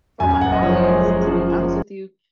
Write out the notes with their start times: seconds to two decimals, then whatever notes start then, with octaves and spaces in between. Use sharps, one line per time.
0.20 F#2 G#5
0.31 G#5
0.41 F#1 F#5
0.52 D#5
0.62 F3 C#5
0.73 C5
0.84 G#3 G#4
0.94 G#4
1.06 G#3
1.27 F3
1.49 F3